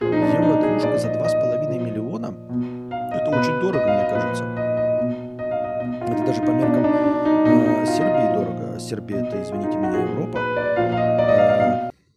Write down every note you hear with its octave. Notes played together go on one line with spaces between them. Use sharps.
A#2 F3 G#4
D#4
D4
D#4
G#4
A#2 F3 D5
D#5
D#5
A#2 F3
B2
F5
D#5
B2 B4
D#5
F5
D#5
A#2 F3 B4
D#5
D#5
B2
D#5
F5
D#5
B2 D#5
F4
D#4
F4
D#4
B2 D4
D#4
D4
D4
D#4
B2 D#4
D#4
F4
D#5
F5
A#2 F3
B2 D#5
G#4
F4
D#4
F#4
A#2 F3 G#4
B4
D5
A#2 F3 F5
F5
D#5
D5
D#5
F5
F5
B2 F5